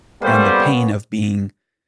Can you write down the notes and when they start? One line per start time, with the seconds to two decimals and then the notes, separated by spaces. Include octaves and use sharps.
0.22 G3 A#3 B3 C#4 A4 C5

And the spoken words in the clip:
and the pain of being